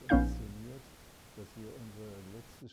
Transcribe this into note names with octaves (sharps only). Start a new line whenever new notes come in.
A#1 B3 C#4 D#4 F5 G6